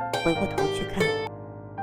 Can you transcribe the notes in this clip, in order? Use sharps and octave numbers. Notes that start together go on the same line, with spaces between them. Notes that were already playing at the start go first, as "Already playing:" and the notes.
G5
G4
A4